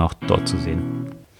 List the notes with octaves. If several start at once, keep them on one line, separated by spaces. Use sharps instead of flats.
B2 E3 A3 C4 C#4 E4